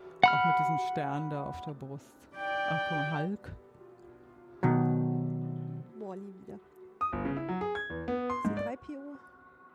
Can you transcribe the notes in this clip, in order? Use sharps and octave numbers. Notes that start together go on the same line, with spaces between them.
F#5 B5 F6
D5 G5
B2 D#3 F#3
D#6
G1
C#3
E4
F#3
G#4
G#6
E2
B3
C6
G#2
D5